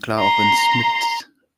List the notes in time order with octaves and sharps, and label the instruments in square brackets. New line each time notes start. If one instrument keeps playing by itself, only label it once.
[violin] A#5 C6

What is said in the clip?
Klar, auch wenn es mit